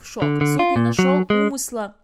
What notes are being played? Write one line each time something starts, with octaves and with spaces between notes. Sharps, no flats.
D3
D3
F4
A#2
F#3
G#3